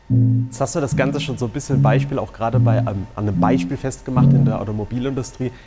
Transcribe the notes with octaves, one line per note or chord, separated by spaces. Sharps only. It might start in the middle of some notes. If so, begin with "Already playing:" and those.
A#2 G#3 C4
D#3 G#3 C#4
C#3 G#3 C#4
A#2 G#3 C4
F3 C4
C#3 F3 A#3 C#4